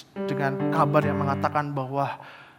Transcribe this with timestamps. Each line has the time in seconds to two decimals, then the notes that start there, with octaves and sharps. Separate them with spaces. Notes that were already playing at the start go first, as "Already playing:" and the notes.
0.16 G3
0.60 D3
1.02 G2